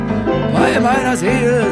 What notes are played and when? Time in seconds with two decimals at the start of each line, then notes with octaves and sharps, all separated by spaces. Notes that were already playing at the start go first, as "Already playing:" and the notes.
0.09 A3
0.26 E4 G4 C5
0.42 A3
0.58 E4 G4 C5
0.74 A3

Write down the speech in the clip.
bei meiner Seele